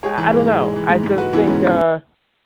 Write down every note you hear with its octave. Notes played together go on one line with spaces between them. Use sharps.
G#3 G#4 C#5
E3
G#2
G#2
G#3
E3
G#2
G#2
G#3 F#4 B4
E3 B3 E4
G#2 C#4
C#4